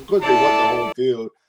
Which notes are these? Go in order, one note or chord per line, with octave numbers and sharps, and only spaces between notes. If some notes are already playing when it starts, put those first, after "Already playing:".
E4 A4 D5 A5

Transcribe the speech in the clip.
Of course, they want the home field.